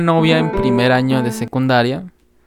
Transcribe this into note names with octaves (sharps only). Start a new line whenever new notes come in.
A3
B3
A3
G3
A3